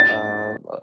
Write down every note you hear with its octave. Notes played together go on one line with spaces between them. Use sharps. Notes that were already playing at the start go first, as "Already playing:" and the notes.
Already playing: A6